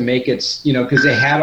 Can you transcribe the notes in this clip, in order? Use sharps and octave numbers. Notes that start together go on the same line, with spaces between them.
G6